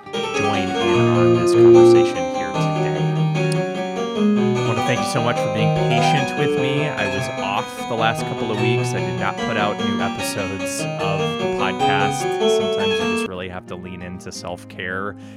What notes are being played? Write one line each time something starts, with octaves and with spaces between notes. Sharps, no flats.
G3 A#4
A4
C#4 G#4
G4
C#4 F#4
F#4
A#3
F4
D4
A#2 D#4
F3
F3
A#2
C4 D4
C4
C4
C4
D#3 D4
F#3
D#3
D#3
F#3 C#4
F#3
F#3
A#3
G#3
B2
B3 D4
D#4
B3 G4
C#5
G3 D5
D#3
C4
D#3
F#3
F5
B3
G5
F#3 G#5
D3
C3
C3
C3 G#5
A5
G#5
C3
B3
B3
B3
D#3
B2
B2
A#5
B2 A5
B2
F#3
F#3
A#3 B5
F#3
A#3
G3
C#4 A#5
C#4
C#4
D#3
D#3 A5
A#3
F#3
B3
C#3 G5
B3
F#3
A3
A3
A3 A5
G#5
A#3 A5